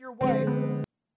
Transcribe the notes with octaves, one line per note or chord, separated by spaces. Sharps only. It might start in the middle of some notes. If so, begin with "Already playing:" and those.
D3 F3 G#3 C4
B3